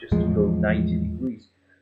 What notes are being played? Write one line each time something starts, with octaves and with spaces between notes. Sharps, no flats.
E2 A2 F3 G#3